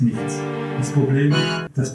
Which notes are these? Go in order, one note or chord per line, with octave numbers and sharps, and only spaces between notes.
D3 G3 A#3
E3 G#3 F#4 G#5 F6 F#6